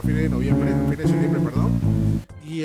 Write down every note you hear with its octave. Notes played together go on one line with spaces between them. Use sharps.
B1
D2 C#3
D3 E3 F3
A#1
G#1 A2